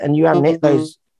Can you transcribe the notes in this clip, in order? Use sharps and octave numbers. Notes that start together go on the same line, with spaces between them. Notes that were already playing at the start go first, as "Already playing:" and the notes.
F3
E3
D#3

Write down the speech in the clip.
and you haven't hit those